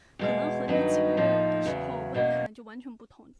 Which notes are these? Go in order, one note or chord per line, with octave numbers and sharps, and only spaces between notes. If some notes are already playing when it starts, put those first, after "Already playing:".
E2 B2 G#3
G2 D#3 F#3 B3 D#4
A2 F3 A#3 D#4
E2 C#3 F#3
E2 B2 F#3 A#3 C#4